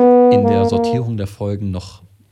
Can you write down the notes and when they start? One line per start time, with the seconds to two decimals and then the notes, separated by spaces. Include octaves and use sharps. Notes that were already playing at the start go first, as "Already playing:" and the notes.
Already playing: B3
0.44 A#3
0.72 A#3